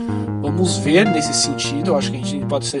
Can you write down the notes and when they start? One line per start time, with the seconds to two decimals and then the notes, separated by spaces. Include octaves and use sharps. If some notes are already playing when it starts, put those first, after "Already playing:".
Already playing: A#3
0.09 G#2
0.27 G#2
0.47 G#2
0.66 G3
0.85 D#3
1.05 A#2 F5
1.25 A#2
1.44 A#2
1.64 A#2
1.83 G3
2.02 A#2
2.23 G3
2.42 A#2